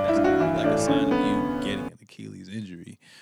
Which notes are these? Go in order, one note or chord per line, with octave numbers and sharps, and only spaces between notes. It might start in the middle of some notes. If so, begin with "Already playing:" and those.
Already playing: G2 D4
E4
G2
F#4
E3 E4
A2 D4
D3 C#4
B3